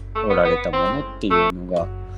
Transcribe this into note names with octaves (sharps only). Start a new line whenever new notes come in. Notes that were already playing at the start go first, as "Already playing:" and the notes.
A3
B3
B3
C4
A3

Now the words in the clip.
織られたものっていうのが